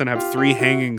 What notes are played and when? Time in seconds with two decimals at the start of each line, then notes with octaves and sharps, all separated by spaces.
0.15 F4 G4
0.37 F4 G4
0.59 E4 F#4